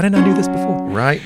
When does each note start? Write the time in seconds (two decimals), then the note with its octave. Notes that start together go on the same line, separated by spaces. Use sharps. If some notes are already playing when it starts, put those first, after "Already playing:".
0.16 F#3 C#4 C6